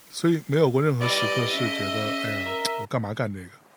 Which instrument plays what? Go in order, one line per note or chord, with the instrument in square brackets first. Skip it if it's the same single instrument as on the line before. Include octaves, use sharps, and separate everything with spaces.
[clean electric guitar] G3 B3 E4 [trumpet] D5 [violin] D#5
[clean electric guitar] C#3 D4 [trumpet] E5
[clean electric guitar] C#3
A#4